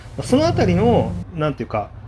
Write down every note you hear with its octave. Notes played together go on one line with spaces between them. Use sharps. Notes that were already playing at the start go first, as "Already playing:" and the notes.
G1 D2 G2 B2 F3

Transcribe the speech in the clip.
まあ、そのあたりの、なんていうか、